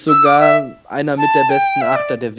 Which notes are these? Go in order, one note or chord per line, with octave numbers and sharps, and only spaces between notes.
E6
D6
E5
A5
G5
E5
D5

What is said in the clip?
sogar einer mit der besten Achter der